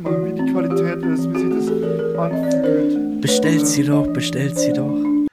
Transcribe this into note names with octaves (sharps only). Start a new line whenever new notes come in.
E3 E4 F#4
A3
C4
E3
E3 F4 G4
E3
C4
E3
C4 F#4 G#4
A3 F#4 G#4
E3 G4 A4
E3 G#4 A#4
E3 G#4 A#4
E3
E5
C4 D#5
C4 D5
C#5
D4 A#4 C5
D4
A3
A3
A3 B4 C#5
D4
E3
D4
D4 C#5 D#5
E3
E3
E3
D4 C5 D5
A3
D4
D4